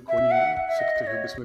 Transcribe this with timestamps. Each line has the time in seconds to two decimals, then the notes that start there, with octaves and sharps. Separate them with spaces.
0.09 E5
0.31 F#5
0.68 E5
0.79 D#5
1.03 D#5
1.07 C#5